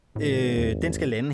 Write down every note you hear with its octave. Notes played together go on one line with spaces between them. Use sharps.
G#1 A2
E2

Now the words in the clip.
øh, den skal lande